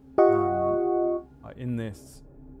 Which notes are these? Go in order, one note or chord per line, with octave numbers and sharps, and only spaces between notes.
F4 G4 D#5 F#5 C#6